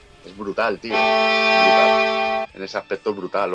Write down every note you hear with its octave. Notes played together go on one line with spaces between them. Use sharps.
A3 G4